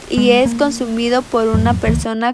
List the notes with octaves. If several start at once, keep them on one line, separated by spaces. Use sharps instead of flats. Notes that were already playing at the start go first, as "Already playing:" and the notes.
G#3
A#3
F2 G#2 F#3 A3
C#2 E3 A3 A#3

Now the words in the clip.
y es consumido por una persona